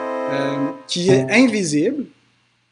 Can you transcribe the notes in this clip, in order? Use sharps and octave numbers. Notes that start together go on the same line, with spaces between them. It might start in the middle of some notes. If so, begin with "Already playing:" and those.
Already playing: C4 E4 A4 C5 D#5
C3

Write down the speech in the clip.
euh, qui est invisible,